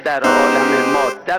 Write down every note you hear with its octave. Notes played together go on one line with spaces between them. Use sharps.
G#3 B3 D#4 G4 C5 E6 F#6